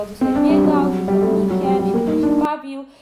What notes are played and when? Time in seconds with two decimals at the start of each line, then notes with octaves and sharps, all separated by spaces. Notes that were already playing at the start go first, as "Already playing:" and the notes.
0.21 C4
0.36 D4
0.49 G3
0.64 F#3
1.08 G3
1.22 A3
1.36 G3
1.50 F#3
1.65 G3
1.79 G3
1.94 A#3
2.07 D#4
2.23 D4